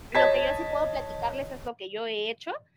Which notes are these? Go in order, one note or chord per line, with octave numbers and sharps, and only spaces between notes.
C#5 D#5 A5 G#6 B6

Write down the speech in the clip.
Lo que yo sí puedo platicarles es lo que yo he hecho.